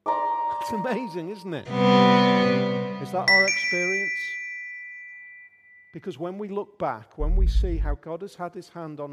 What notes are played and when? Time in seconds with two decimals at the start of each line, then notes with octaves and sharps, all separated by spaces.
0.06 D5 A#5 C6 D6
1.70 C3 G3 B3
3.28 B6
3.48 D7
7.20 D#1
7.39 A1
7.55 G1